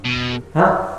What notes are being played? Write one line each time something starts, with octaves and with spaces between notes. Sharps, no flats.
B2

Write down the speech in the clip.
Hein?